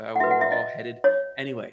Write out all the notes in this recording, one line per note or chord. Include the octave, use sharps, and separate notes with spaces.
F#5
F#4 B4 E5
F#5
E5
D#5
C#5